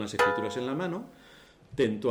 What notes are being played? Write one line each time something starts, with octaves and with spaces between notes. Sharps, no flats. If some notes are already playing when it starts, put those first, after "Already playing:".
G#4 B4 F5 A5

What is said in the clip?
las escrituras en la mano, tentó